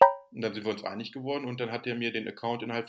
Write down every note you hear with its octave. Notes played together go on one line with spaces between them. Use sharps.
C#5 G5 A#5 B5 G6